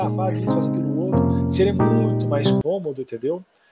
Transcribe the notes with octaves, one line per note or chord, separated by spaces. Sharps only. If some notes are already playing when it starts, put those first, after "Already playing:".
Already playing: A#2 G#3 D#4 G#4
C#3 G#3 C4 D#4
F2 C3 F3 A#3 C#4
A#2 G#3 D#4 G4
C3 G3